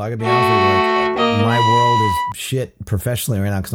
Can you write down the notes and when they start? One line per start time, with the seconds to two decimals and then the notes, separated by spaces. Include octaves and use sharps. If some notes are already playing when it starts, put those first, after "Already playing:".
0.23 A3 F#4
1.17 A#3 D#5
1.49 B5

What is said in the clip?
I gotta be honest with you, like my world is shit professionally right now because